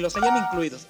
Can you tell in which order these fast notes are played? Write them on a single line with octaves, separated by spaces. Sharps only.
D6 F6 F#5 A#5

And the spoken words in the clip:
los hayan incluidos.